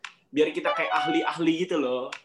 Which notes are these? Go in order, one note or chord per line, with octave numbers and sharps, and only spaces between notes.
D5
E5
C#5
F#5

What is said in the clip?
Biar kita kayak ahli-ahli gitu loh.